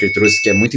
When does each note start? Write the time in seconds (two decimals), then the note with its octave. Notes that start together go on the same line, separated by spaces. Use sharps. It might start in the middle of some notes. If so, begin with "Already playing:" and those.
Already playing: C#7
0.24 E7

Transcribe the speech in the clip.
que ele trouxe, que é muito